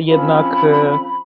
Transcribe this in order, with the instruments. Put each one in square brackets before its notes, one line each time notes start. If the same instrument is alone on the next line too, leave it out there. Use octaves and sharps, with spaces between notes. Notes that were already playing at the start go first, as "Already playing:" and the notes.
[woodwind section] F3 C4 C#4 B5